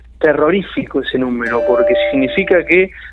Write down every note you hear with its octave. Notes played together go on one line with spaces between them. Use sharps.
E4 D5 G5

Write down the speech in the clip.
terrorífico ese número porque significa que